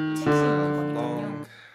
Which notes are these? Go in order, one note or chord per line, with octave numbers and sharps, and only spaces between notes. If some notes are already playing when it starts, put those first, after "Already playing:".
Already playing: D#3
D3